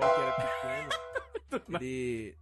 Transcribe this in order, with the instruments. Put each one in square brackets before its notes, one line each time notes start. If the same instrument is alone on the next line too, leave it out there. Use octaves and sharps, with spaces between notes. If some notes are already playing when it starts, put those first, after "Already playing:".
[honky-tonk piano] B4 E5 F5 G5 C6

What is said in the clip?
Rock era pequeno, ele.